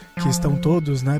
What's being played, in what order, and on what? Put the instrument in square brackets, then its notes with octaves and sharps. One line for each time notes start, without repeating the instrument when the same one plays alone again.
[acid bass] F3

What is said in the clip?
que estão todos, né?